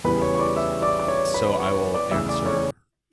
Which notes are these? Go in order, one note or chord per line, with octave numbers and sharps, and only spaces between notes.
E2 C#3 E3 G3 B3 B4 B5
C#5 C#6
C#6
D5 D6
E5 E6
D5 D6
D6
C#5 C#6
B4 B5
C#5 C#6
D5 D6
E2 C#3 E3 A3 E5 E6
D5 D6
C#5 C#6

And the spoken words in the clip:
a member of ASAE? So I will answer